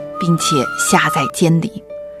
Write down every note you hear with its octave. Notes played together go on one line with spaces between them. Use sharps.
D#6
E6
F6
D#6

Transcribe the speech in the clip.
并且下在监里，